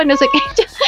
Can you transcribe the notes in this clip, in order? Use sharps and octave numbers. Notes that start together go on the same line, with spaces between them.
C#5